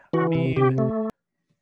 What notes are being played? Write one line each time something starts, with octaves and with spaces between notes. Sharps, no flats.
E3 F#4
C3
C3 G4
A3